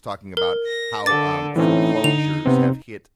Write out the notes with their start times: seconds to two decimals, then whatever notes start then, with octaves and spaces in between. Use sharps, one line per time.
0.37 A#4
0.67 A#6
1.06 D3 A4 D6 A6
1.56 A2 E3 C4 C#4 D#4
2.04 D3 F7
2.46 C3 B3 C4